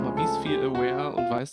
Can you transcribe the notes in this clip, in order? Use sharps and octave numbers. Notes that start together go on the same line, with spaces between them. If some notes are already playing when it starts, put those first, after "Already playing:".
Already playing: D2 C#3 F3 G#3 C#4
A4
G4
F#4
F4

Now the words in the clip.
mal, vSphere aware und weiß